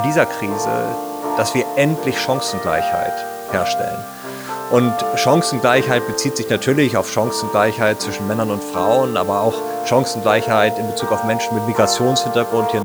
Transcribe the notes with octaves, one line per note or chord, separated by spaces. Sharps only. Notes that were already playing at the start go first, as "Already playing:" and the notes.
Already playing: C3 D#3 G3 D5 F5 G5
D3 F3 A3
D3 F3 A3 A#4 D5
A#2 G3
D5
D#5
F5
A#2 G3 D#5 G5
C3 G3 D5 F5
C3 G3
A4 C5
D5 F5
A2 G3 D5 F5
A2 G3 C5 D#5
A2 G3
A2 G3 A#4 D5
D3 G3
D3 G3 A4 C5
A#2 A3
A#2 A3
A#2 G3 G4 A#4
A#2 G3 F4 A4
A2 A3 A#3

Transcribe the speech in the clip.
dieser Krise, dass wir endlich Chancengleichheit herstellen. Und Chancengleichheit bezieht sich natürlich auf Chancengleichheit zwischen Männern und Frauen, aber auch Chancengleichheit in Bezug auf Menschen mit Migrationshintergrund. Hier in